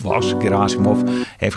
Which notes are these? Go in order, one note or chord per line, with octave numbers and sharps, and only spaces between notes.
G4
G2 F#3 B3 D4 F#4
B2 G3 B3 D4
B2 G3 B3 D4
B3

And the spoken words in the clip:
was, Gerasimov heeft